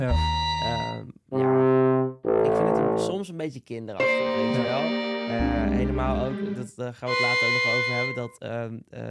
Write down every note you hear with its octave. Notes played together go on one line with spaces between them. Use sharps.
D#2 A#5 B6
C3
A1
A#3 D#4 G4 A#4 C5 D5
C2 G3 G#3 C4 D4 G4
B4 C6